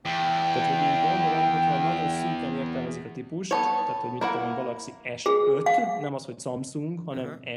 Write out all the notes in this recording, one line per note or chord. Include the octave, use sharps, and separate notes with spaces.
E2 G5
B3 A4 C#5
A#3 E4 F#5
G#4
F5